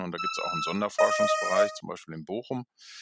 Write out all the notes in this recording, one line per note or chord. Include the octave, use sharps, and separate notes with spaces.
E6
D#5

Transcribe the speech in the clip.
Und da gibt es auch einen Sonderforschungsbereich, zum Beispiel in Bochum,